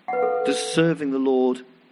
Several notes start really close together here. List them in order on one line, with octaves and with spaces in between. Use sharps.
F#5 B4 F5 A4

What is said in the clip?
Does serving the Lord